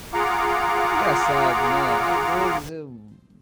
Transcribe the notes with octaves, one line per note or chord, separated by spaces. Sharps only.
F4 G#4 F5 F#5 A#5 D6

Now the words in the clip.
É engraçado, né? Às vezes eu